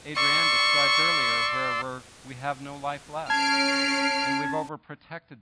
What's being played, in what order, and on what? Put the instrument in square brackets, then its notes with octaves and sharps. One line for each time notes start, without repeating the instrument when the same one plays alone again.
[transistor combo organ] D5 C6 E6 [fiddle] C#6
[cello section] C#4 [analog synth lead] A5 [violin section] F6 C7 D7 [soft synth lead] G#6